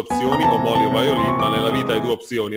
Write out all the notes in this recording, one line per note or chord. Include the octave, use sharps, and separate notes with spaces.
B3 G#5
C3
A#5
E3 A5
C3
C3 A5
C3
E3
C6
C3 C#6
E3 D6
C3
G#3 D#6
E3